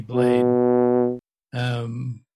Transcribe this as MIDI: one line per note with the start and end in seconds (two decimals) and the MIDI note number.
0.14 1.13 47